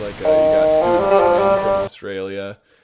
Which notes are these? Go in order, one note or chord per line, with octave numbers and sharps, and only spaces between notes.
D#3
F3
G3
G3
F3
G3
G3